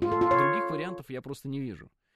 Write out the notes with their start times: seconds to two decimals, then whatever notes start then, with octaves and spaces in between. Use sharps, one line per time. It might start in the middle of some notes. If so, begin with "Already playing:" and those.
0.02 F4
0.12 A4
0.21 F4
0.31 C#5